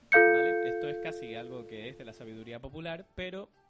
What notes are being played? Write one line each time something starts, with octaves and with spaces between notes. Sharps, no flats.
F4 A4 F5 G6 C#7